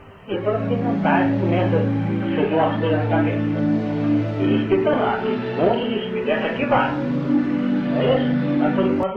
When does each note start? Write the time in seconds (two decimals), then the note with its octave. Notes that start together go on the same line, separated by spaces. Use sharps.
0.23 A2 E3 G3 C#4 C#5
0.77 E5
1.29 G5
1.82 G5
2.34 A2 E3 A3 D4 A5
2.87 A5
3.41 F#5
3.93 E5
4.46 B2 F#3 A3 A4
6.04 B4
6.57 C#3 E3 G3 B3 D4 C#5
7.10 D5
8.15 D5
8.68 F#2 D3 G3 E5